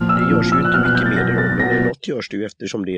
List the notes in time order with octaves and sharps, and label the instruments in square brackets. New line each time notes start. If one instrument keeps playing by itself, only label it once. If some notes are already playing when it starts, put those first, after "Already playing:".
Already playing: [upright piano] A#2 F3 F6
E6
A#2 F3
E6
F#6
B2 F#3 F6
F#6
G6
A6
B2 F#3 A#6
A6
B2 F#3 A#6
A6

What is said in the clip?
Det görs ju inte mycket med det då, men något görs det ju eftersom det